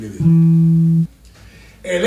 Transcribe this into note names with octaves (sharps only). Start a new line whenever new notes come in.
E3